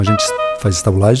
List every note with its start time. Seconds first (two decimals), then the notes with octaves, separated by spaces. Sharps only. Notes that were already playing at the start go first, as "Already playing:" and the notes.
0.07 E5
0.17 D#5
0.28 B4
0.38 D#5